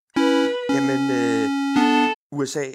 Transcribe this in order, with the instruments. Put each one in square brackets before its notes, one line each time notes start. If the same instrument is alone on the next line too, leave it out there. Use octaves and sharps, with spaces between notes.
[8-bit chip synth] C#4 E4 [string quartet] B4
[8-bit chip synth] C#4
[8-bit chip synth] B3 D4 [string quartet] A4